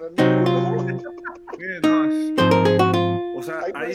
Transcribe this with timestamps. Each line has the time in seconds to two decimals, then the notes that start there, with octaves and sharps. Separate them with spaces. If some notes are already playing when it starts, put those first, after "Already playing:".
0.18 C3 F#3 C4 D#4
0.46 F4
1.84 D#4
2.38 G#2 F3 C4 C5
2.51 A#4
2.65 G#4
2.79 F#4
2.94 F4